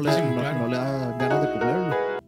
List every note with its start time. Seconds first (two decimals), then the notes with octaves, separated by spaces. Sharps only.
0.07 E4 G#4
1.20 G#4
1.30 D#4 F#4
1.61 F#4 A#4
1.91 G#4 B4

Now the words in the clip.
le, importantísimo, no, claro. no le da ganas de comerlo.